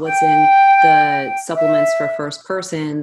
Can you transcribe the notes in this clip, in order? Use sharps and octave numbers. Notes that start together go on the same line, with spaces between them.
G5
E5